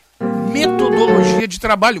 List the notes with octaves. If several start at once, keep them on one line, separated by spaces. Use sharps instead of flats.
A#2 G3 C4
F#4
G#4
A4
D#2 D#3 F#3 A3 A4